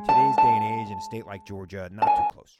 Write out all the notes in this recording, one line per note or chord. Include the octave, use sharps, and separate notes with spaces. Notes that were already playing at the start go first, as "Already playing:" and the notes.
Already playing: G#3
A5
A5
A5
G#5